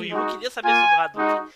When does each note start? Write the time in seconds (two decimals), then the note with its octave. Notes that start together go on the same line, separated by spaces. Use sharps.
0.12 G#3 D#4 F#4
0.64 A#3 F4 G#5
1.16 G#3 D#4 F#4